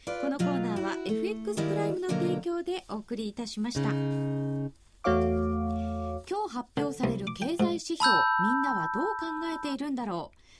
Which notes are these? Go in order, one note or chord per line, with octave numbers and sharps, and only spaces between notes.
F4 B4 D5
B2 F#3 F4
E4 F#4
A3
D#3 G3 G#3 A#3 E4 D5
B2 D3 F#3 A#3
C#3 D#4
E2 A3 F#4 C#5 F5 D6
D3
C2
D6
G5
G#2
A5 B5 E6 G6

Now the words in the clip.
このコーナーは FX プライムの提供でお送りいたしました。今日発表される経済指標、みんなはどう考えているんだろう